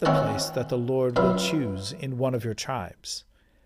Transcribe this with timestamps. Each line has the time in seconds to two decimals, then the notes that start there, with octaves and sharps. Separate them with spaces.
0.05 D#3 C4 C#4 E5 F#5 A5
1.16 F#2 F4 B4 E5